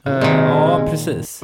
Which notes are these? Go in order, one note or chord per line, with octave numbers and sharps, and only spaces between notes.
A#2 D#3 G#3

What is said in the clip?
Eh, ja, precis.